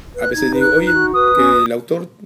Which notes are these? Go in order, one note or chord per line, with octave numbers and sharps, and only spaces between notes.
B4
F#6
D#4 G#6
B4
F#6
D#4
F#6
F#4
B4 D#6
C#4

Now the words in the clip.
a veces digo, oye, que el autor